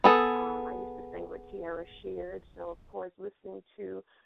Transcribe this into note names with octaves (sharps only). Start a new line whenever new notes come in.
B3 G#4 A4